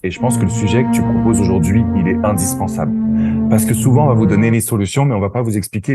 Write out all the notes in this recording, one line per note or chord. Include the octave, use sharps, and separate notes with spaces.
A#1 A2 A#3
A#3
C2 A#2
F1 F2 C#3 A#3
C2 C3 C4
A3
F1 F2 C#3
A#1 A#2
D#3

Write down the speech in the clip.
Et je pense que le sujet que tu proposes aujourd'hui, il est indispensable. Parce que souvent, on va vous donner les solutions, mais on va pas vous expliquer